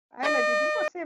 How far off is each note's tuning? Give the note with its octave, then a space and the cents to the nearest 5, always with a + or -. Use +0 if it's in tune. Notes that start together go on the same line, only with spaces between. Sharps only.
D#5 -40